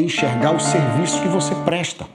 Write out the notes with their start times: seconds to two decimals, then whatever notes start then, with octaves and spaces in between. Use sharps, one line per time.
0.18 A3 F5
0.41 D3 D#5
0.65 D3 F5
0.73 D#5
0.82 F5
0.90 D3
1.13 D4
1.38 D3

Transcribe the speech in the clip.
enxergar o serviço que você presta.